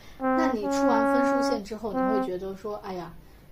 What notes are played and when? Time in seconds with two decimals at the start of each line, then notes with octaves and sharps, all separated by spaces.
0.21 C4
0.63 C#4
1.94 C4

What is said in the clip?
那你出完分数线之后，你会觉得说，哎呀，